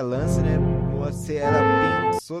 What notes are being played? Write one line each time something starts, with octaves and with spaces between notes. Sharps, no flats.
G#1 C3 F3
G#2 A#3 C4 A4
F2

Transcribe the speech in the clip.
lance, né? Você, ela pensou